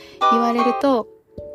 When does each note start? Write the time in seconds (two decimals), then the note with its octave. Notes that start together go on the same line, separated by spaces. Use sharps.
0.21 G4 B4 D#5 D6
0.58 G4 C5 D#5 C#6